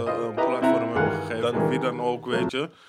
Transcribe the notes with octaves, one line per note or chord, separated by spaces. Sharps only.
F4 C5 D#5 D#6
E4 G4 B4 D#5 A#5
C4 E4 F#5 A#5
G2 D#3 E3 G#3 F5 F#5
D#3 E3 G3 G#3 G#4
C3 F3 F#3 A3